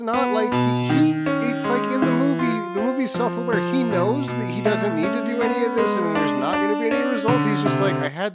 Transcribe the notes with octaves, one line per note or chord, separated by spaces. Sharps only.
B3
B2
D#3
C#4
G#3
E3
F4
C4
F3
F3
B2
B2
A3
C#4
B3
G#3
D4
D4
C#4
D3
C3